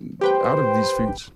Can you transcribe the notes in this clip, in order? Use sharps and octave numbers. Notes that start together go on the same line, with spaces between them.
G4 B4 C5 G5